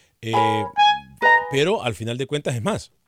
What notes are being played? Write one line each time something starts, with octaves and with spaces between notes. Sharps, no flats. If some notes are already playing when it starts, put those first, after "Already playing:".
A#4 C#5 G#5 B5
G#5
B4 D#5 G#5 A#5